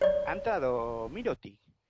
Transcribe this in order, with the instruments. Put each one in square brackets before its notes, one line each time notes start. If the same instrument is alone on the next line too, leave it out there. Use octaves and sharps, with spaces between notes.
[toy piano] C#5 D5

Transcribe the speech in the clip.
ha entrado Miroti